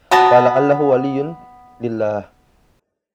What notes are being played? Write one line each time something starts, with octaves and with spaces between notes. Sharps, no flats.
B3 F#4 A5